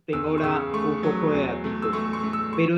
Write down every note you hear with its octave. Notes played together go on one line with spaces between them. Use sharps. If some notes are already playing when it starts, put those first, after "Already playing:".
E2 E6
C#6
C#3 E6
A3 C#6
F#3
E2
A3
E6
A3 C#6
C#6
A3
E6
C#6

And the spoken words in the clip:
tengo ahora un poco de datitos, pero